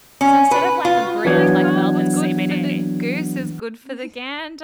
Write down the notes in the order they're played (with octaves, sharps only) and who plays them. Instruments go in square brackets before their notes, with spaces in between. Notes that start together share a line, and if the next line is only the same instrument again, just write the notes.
[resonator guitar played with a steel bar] C#4
B4
F4
[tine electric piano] E3 F#3 B3 D4 F#5 G#6